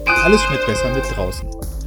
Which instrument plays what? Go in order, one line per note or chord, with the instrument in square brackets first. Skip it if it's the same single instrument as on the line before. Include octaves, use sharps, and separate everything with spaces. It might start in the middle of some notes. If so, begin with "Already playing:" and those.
[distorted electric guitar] C5 [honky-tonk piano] G#5 D#6 F#6 [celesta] D7 D#7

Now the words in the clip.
Alles schmeckt besser mit draußen.